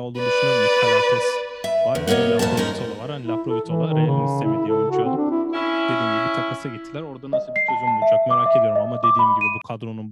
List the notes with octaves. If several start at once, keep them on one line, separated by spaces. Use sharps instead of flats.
B4 D5
E5
E2
A#3 B3 A#4 C#5 D#5
F2 A#2 A#4 A5
G#3 C#4 D#4 A#4
E4
A4
E3
D#3
C#3
E4
A4
F#4
C4
D4
E4
C#4 E4
D#5
C7
A5
A5
E5
D6
E5
D#5
D6
B5
D#7